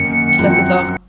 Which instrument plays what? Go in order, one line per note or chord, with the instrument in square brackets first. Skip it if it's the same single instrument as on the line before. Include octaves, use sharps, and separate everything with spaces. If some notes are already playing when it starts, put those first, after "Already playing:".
Already playing: [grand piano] F#2 D#3 A#3 C#4 [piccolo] C#7
[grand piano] F#2 F3 C4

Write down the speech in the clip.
Ich lasse jetzt auch